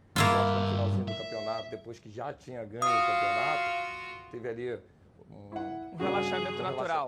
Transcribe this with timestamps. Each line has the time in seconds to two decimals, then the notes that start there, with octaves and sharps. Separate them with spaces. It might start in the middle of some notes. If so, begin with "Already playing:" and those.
0.16 G2 A#3 E4 F4 F#5
1.08 E5
2.82 F4 F#4 F5 D#6
5.52 E4 F#5
6.00 G2 C#3 F#4 G#4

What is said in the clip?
Lógico, no finalzinho do campeonato, depois que já tinha ganho o campeonato, teve ali um, um relaxamento um natural.